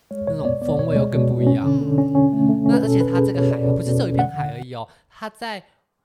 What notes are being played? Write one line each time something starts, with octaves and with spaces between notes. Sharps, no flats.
G#3 C#5
B2 C#5
B3 D5
B3 D5
B2 C#5
G#3
B2
B2
C#4
D3
D3
C#4
C#4
A3
A3
C#4
B4
B2 A4
C#4 B4
C#4 G#4
B2 C#5
B2 D5
B2
B2
C#4
D3 F#5
D3